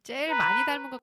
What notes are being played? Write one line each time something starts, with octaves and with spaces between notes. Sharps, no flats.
B4 A#5